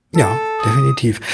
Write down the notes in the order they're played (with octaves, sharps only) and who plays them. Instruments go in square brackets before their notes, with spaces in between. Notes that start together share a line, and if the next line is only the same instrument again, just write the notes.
[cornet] A4
[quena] D#6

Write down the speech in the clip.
Ja, definitiv.